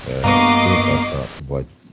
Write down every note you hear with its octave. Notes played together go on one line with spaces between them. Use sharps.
G2 A#3 B3 D#5 C#6 D6 C7